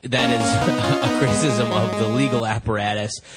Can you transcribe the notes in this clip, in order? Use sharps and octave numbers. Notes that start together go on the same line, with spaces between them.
A#3 C#4 F5
A#3 C#4
B3 D#4 D#5
C#4 F4
C#4
B3 D#4
G#3 B3
G#3
F#3
G#3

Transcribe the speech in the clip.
that is a criticism of the legal apparatus